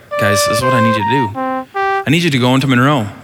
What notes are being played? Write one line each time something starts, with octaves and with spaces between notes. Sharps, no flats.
D5
C5
A#5
C4
G4